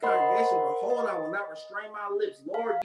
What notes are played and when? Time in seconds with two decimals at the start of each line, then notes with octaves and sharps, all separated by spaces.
0.03 A#4 C5 D#5 F#5 B5 C6
0.90 D#5
2.54 F5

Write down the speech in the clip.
congregation. Behold, I will not restrain my lips. Lord,